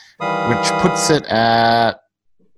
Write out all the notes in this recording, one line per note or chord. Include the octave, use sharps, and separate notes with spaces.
D#3 E3 G3 F5 B5 D#6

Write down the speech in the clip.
which puts it at